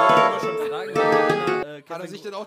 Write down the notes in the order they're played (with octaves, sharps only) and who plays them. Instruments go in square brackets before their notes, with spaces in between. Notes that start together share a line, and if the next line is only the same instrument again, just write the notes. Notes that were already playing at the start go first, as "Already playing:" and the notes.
Already playing: [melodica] E4 A4 C#5 F5
[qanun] B4
A#4
A4
[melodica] A#3 D#4 G4 [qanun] A4
[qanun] G#4
G#4
F#4